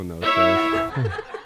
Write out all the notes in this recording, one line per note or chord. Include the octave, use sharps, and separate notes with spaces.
E4 C#5 E5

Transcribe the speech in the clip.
in those days.